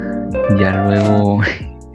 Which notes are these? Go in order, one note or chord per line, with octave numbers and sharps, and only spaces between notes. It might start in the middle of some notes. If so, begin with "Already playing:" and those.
Already playing: A#2 G3 A#3 D4
C5
D5
D5
F5
E5
C3 F3 A3 F5